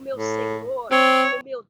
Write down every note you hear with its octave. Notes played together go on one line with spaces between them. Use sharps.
A2
C4 C#5